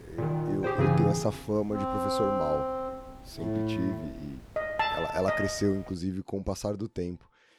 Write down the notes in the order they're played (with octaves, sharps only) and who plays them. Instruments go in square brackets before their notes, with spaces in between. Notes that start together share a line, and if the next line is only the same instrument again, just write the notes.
[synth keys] A#2 D#3
G4 G#4 C5 G5
G2 C#3 E3 C4 G#4 G#5
[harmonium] C4
A2
[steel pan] D#5
A5
D#5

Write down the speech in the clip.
Eu, eu, eu tenho essa fama de professor mal. Sempre tive. E ela, ela cresceu, inclusive, com o passar do tempo.